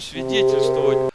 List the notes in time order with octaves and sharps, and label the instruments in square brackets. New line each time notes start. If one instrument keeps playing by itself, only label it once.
[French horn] C3 [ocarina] C4
[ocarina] G4
G#4
A#4
A#4
G#4